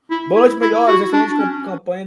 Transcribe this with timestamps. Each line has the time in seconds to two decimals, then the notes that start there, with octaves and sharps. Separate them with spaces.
0.11 E4
0.36 E4
0.62 E4
0.88 F#4
1.13 D4
1.39 C#4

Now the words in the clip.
Boa noite, melhores. Excelente cam- campanha